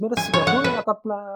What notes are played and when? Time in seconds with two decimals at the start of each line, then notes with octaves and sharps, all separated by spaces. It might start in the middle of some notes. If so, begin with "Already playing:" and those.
0.17 G#5
0.34 C#5
0.47 F#5
0.64 B4